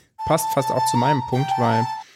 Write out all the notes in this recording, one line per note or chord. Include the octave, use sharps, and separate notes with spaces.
A5
A5
A5
A5
A#5
G5
A5
A#5
A5